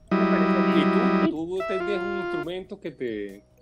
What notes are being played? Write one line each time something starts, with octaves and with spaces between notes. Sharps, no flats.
F#3 G3 E4 D#5
E5
F4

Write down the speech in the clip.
Me parece bien. ¿Y tú? ¿Tú tendrías un instrumento que te...?